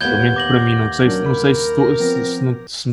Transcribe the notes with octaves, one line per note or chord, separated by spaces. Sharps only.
D#2 B3 G6 G#6 G7
D6 A#6 F#7
F#3 C#4 D4 A#4
B5
F3 B3 C4